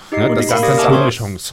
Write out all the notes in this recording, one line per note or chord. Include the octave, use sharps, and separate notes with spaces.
D#4 G4 D#5 C7
A#4 F5 B5
A#3 G4 A#4 D5 D#6 A#6
E5 G#5 A5 D6 D#6 F6
C5 C#5 G5 C6 C#6